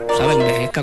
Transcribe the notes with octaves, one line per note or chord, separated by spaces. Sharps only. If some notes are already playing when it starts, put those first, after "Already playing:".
Already playing: A#2
A#4 D5
C5
A#4 D5
C5 E5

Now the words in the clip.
¿sabes?, envejezca